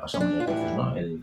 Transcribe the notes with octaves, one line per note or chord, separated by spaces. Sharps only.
C#4
D4
F4
A2 E3 G3 E4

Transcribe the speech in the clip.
pasado muchas veces, ¿no? El,